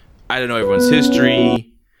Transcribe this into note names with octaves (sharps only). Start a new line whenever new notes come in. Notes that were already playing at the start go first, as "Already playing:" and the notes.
B4
B3
C#4
E4
F#4